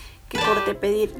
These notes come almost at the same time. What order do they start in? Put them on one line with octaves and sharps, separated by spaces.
B4 A5 D5 G4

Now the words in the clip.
qué corte pedir.